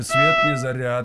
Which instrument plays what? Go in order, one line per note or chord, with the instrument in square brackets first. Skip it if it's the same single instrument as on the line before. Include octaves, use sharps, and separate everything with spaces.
[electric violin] E5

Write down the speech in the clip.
свет, ни заря,